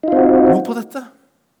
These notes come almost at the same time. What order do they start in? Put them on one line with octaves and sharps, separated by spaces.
D#4 F4 C4 F#4